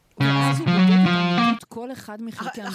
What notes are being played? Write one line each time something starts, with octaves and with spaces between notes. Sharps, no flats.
C#3
F3
F#3
F3
A#3